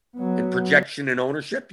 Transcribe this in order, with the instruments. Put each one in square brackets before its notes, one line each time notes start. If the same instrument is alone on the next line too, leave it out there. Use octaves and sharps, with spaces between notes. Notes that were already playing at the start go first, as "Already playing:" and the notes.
[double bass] F#3 B3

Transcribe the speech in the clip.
in projection and ownership.